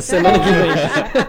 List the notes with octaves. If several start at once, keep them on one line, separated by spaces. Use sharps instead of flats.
F#4
G#4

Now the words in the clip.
Semana que vem.